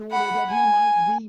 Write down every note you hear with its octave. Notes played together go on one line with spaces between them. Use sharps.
F#5 B5
G#5